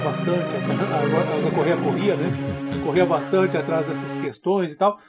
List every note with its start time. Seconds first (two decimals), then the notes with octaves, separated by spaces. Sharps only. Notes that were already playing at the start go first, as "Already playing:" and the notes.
Already playing: C3 D#3 F#3 D#5
0.23 D#5
0.58 C3 D#3 G#3 C#5
0.94 A#4
1.29 C3 D#3 F#3 F4
1.65 C#4
2.00 C#3 C#4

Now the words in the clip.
bastante, a Elza Correia corria, né? corria bastante atrás dessas questões e tal.